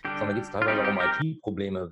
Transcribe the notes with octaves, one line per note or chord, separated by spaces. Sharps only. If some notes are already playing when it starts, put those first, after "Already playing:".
D3 G3 D4 G4
F4
G3 C4 D#4 G4
G4
G4 A#4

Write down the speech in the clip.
sondern geht es teilweise auch um IT-Probleme.